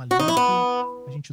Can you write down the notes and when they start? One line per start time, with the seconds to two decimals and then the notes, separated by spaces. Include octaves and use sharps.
0.11 F#4
0.19 D#4
0.28 E4
0.37 B3